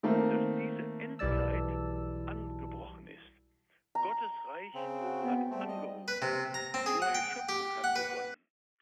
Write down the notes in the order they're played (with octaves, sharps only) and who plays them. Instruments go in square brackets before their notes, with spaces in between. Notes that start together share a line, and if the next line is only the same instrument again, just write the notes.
[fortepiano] D#3 A3 A#3 C4
[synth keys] B1 E3 G3 D5 A5 E6
[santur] A#5
[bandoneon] C#3 C4
[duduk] F#4
B3
[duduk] G3 [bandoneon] A3 C4
[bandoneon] D#5
[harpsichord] B4
C3
A#5
C4
G#4
F#5
G5
G4
F#5
B4